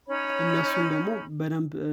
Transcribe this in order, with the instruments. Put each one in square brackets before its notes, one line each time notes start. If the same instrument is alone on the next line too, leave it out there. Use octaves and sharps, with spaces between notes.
[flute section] C#4 D#4 C#5 B5